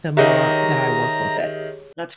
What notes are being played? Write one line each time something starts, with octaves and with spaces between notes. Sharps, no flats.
D#3 G4 G#4 C#5 D#5 E5 A#5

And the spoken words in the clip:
the more that I work with it. That's